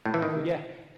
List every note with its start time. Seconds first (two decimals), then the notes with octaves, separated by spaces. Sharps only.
0.05 A2
0.14 E3
0.22 D#3